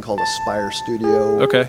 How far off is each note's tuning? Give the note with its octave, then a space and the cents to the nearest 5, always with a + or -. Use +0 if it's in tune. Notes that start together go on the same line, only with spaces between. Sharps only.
A5 +10
G#4 -35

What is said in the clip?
called a Spire Studio, Okay.